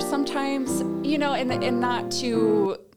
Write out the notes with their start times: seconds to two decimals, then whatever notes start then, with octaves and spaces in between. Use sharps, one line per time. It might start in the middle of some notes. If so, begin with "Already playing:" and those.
Already playing: F3 A#3 D4 G4
0.66 F2 E3 G3
1.49 A#2 G3 C4 F4
2.33 C3 E3 A#3 E4